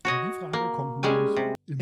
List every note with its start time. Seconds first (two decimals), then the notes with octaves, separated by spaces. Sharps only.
0.05 F#4 C#5 D#5
0.53 A#3
1.03 G3 G#3 C#4 G#5
1.36 C3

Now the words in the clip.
Weil die Frage kommt nämlich Immer.